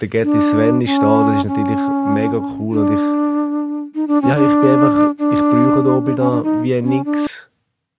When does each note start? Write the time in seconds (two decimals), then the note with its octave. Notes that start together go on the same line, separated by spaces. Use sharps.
0.23 D4
0.86 C#4
1.48 C#4
2.72 D4
3.95 D#4
4.08 D4
4.22 C#4
4.35 D4
5.19 D4
6.19 C#4
6.31 D4
6.43 D#4
6.83 C#4
7.05 D4